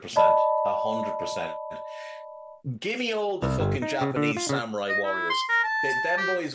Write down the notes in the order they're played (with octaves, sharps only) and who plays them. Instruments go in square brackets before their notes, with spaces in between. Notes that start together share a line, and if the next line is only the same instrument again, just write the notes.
[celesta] D5 D#5 A5 B5
[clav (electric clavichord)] C2
G1
D#4
C#3
D3
F4
C#3
[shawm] D#5
E4
C6
A#4
A5
G4